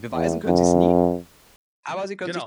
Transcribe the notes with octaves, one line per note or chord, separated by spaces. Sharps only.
E2
F2